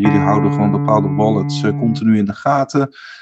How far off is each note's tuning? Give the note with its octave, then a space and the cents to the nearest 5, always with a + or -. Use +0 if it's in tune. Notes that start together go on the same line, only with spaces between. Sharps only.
D3 -30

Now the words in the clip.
Jullie houden gewoon bepaalde wallets continu in de gaten.